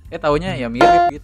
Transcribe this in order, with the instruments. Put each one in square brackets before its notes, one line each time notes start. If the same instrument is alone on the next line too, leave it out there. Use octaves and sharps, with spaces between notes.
[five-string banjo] F4